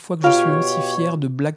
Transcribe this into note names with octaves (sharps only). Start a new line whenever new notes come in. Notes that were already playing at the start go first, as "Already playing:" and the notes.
B2 F4 G4 C#5 F5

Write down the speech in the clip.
fois que je suis aussi fier de blagues